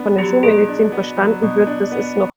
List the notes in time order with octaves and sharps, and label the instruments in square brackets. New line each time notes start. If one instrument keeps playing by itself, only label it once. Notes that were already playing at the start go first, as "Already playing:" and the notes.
Already playing: [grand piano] B3 D4
[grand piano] F#3 [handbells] G4
[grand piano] B2 [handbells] G#4
[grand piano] D4
B3
F#3
B2
D4
B3